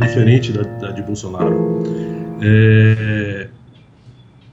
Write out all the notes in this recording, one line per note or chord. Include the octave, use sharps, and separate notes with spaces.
A#2 A6 A#6 E7
E3 F3 A3 G#4 A#4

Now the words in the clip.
diferente da, da de Bolsonaro. É,